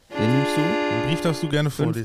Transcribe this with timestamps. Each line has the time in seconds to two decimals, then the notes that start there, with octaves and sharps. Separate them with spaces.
0.13 D4 F4 G#4